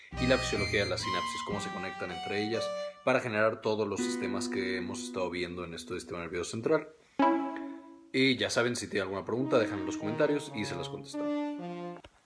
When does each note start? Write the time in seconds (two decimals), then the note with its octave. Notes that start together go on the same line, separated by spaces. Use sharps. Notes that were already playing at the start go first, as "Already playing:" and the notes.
0.12 B1 F3 G4 D#5
0.58 E2 A2 C7 D7
1.00 A#3 B5 C6
1.50 F#3 G4
2.12 F#5
2.53 D5
3.98 B3 F4 F#4
7.19 C#4 E4
9.41 D#4
10.01 D#3
10.46 C#3
11.14 D4
11.59 F3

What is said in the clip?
y la fisiología de las sinapsis, cómo se conectan entre ellas para generar todos los sistemas que hemos estado viendo en este sistema nervioso central. Y ya saben, si tienen alguna pregunta, déjenla en los comentarios y se las contestamos.